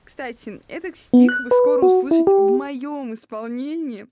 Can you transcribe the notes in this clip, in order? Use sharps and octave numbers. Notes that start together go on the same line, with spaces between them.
B3
F#6
B4
F#4
E4
G4